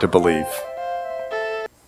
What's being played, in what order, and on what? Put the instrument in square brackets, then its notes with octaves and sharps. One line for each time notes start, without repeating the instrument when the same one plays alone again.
[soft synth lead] F5
[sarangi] C5 [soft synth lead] G5
[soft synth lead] D5
E5
[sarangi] C5 [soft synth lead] F5
[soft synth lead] E5
[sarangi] A4 [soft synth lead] E5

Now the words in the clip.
to believe.